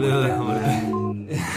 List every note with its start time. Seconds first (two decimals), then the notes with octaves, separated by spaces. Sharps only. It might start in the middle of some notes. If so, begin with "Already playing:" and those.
Already playing: D#4
0.11 F#4 F5
0.30 D#4 F#5
0.49 A4 F#5
0.63 F5
0.68 D#4 F#5
0.88 F#4
0.93 C6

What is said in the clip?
dedo de muerte. la muerte.